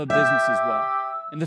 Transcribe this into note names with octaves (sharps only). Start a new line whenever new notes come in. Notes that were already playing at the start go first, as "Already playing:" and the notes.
G4 E5 G6
E6